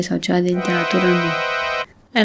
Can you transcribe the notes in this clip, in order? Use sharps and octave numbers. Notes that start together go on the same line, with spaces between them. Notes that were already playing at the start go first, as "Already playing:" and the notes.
B4 C5 D#5 E5 F#5 G5